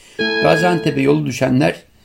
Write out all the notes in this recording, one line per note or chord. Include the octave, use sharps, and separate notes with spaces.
A3 E4 A4 G#5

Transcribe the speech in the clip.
Gaziantep'e yolu düşenler